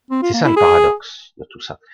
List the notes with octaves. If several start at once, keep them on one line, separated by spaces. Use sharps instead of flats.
C4
F4
A#3
E4
G#4